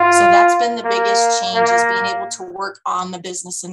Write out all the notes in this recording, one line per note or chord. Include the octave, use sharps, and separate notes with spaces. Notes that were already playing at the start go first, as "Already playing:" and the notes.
Already playing: F4
A#3
A#3